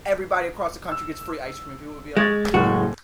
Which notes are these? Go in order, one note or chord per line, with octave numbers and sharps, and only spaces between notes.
E6
G#3 C#6 G#6 A6
F#1 A2 G#3 F#4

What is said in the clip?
Everybody across the country gets free ice cream. And people would be like dude